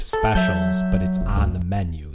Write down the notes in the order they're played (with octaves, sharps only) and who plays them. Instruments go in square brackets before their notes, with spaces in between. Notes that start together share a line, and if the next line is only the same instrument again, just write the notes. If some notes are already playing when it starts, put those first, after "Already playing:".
[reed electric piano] A4
[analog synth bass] F#3 [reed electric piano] E5 G6
[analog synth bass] F1
D2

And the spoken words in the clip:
specials, but it's on the menu.